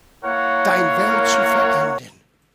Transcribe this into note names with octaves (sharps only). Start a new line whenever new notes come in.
A#3 E4 A#4 C#5 F#5